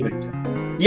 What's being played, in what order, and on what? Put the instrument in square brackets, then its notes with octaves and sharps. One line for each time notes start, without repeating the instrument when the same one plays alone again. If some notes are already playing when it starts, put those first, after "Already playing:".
[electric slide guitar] C#3
[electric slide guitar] B2 [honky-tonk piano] F3
[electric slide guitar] C#3
[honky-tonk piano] G#3 B3
[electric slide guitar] D#3